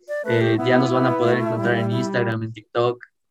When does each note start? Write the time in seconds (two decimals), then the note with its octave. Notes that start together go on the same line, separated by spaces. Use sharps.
0.08 D5
0.24 A3 B4
0.41 G4
0.57 B3 E4
0.91 B3
1.24 A3
1.58 G3
1.90 E4